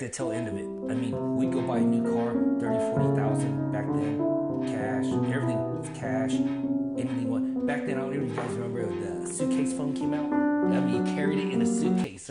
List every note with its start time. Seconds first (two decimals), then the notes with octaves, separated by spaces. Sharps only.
0.20 E4
0.51 G3
0.82 C4
1.13 C3
1.43 F3
1.74 A#3
2.04 A#4
2.35 C#4
2.66 A3
2.96 C#3
3.27 D#4
3.58 D#4
3.88 D3
4.19 E4
4.49 C3
4.80 C3
5.11 B2
5.42 E4
5.72 D#3
6.02 C3
6.33 C#4
6.63 C#4
6.95 C4
7.25 C4
7.56 B3
7.87 G3
8.17 D#3
8.48 G3
8.79 F3
9.09 F4
9.39 C4
9.70 C4
10.01 D4
10.32 D4
10.62 F#3
10.93 F#3
11.23 G3
11.54 A#3
11.84 F#3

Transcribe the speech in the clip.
the tail end of it. I mean, we'd go buy a new car, 30, 40,000 back then, cash, everything's cash, anything. what- Back then, I don't know if you guys remember the suitcase phone came out. I mean, you carried it in a suitcase,